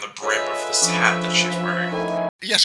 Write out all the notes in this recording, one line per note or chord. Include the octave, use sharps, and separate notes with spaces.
G#3 F4 A4 B4 C#5 E5
F3 C#4 D4 G#4
D#3 E3 A3 G#5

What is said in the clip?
the brim of this hat that she's wearing. Yes,